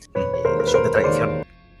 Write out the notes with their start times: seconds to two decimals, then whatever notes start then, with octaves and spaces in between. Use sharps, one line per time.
0.15 E1 B4 C#5
0.33 C#5
0.45 D#2 D#3 G#3 A#4 C5
0.60 A#4
0.67 B4
0.74 E1 A#4 C5
0.96 C#5
1.04 D#2 D#3 G#3 C5 D5